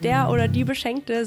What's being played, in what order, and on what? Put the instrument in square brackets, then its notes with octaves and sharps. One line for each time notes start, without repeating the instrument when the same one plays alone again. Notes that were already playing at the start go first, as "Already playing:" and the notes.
Already playing: [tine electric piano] E3
[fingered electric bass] C3
G2